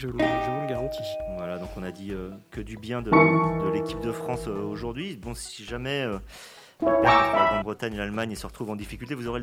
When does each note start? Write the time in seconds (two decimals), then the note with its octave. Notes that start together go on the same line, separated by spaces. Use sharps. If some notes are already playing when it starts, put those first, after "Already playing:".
0.19 D#4 G4
3.11 D#3 E3 A5 C#6 C#7
6.82 E4 C#5
7.05 G5 G#5 A#5 C#6 D6 E6
7.33 E5 B5